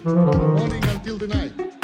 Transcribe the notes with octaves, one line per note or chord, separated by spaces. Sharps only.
E3
F3
D3
D#3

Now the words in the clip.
from the morning until the night.